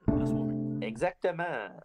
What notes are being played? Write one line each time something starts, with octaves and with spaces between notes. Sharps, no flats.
C3 A3 D4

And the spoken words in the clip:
de la soirée. Exactement.